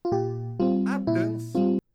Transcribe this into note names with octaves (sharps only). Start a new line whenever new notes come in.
F4
A#2 G4
G3 C4 F4
A#2 E4
G3 C4 F4